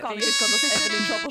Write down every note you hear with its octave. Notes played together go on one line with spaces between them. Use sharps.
C#5
E4